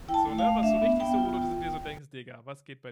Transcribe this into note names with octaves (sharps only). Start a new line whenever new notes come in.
E4 G5
A5
A3
F5
A3
D4 E5
B3
B3 G5
F4